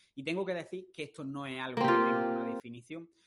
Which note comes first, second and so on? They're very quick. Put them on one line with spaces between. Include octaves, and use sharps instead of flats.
A#3 C4 G4 F4